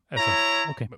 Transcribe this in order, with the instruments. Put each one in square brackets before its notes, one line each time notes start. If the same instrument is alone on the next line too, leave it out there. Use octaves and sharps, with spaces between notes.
[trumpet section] E4 C#5 A#5